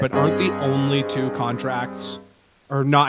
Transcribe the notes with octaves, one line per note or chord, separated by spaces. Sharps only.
G2 C4 G#4 D#5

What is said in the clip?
but aren't the only two contracts, or not?